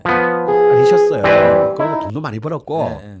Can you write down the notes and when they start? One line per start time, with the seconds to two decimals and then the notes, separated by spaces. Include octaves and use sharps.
0.05 F3 B3
0.48 G#4
1.24 E3 G3 C4 B4
1.79 D#4 E4